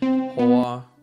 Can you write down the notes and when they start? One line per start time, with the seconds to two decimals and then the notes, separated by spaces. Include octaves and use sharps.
0.02 C4
0.39 B3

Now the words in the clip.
hårdere,